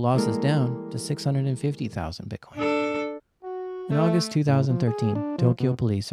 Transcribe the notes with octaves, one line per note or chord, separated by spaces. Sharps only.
E3 G3 G#3 A#3 A4 A#4
D4 A4
F#4
A3
A2
F3
G#4
D4
F3
B2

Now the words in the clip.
losses down to 650,000 bitcoins. In August 2013, Tokyo police